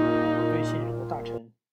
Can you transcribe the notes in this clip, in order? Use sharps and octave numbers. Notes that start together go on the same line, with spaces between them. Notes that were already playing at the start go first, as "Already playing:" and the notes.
Already playing: A#2 G3 A#3 D#4 F4